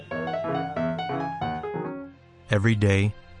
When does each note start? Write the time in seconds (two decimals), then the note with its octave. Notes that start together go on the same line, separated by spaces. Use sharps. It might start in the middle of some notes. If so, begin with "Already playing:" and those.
0.11 E2 C#5
0.27 F#5
0.33 E5
0.44 C#3 E3
0.55 F#5
0.76 E2 E5
0.99 F#5
1.09 C#3 E3
1.20 G#5
1.41 D#2 F#5
1.63 G#4
1.74 D#3 F#3
1.85 C#4